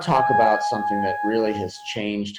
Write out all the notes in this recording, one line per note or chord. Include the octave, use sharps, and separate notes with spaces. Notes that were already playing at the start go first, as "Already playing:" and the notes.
G#5
G#5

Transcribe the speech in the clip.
to talk about something that really has changed